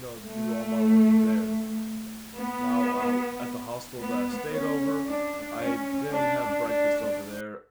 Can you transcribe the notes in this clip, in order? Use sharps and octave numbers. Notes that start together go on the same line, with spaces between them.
A3
B3
B3
C#4
D4
C#4
D4
D4